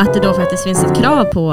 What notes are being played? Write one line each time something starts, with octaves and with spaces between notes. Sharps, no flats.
F#2 C#3 F#3 B4
C5
C#5
F2 D3 F#3
D5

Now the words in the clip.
att det då faktiskt finns ett krav på